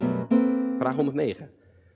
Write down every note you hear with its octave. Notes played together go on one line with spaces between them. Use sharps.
F#2 B2 F#3 G3 A3 B3
A#3 C4 A4 B4